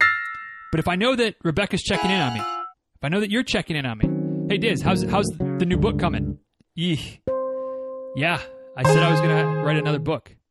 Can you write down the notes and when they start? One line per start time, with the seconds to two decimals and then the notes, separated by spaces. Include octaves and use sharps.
0.01 E6 F6 A6 A#6 C7
1.93 E4 G#4 F5 F#5 G#5 B5 F6 F#6
2.39 F4 F5 E6
4.03 D#3 F#3 C4 C#4
4.85 D2 A2 F#3 A#3
5.40 C#3 F#3
5.73 C#2 G2 D3
7.28 C5
8.85 D#3 G#4 C5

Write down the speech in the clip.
But if I know that Rebecca's checking in on me, if I know that you're checking in on me, hey Diz, how's how's the new book coming? Yeah, I said I was to write another book.